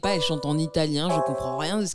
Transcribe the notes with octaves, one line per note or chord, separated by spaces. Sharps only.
B4 D5
G4 C5 C#5 E5 G#5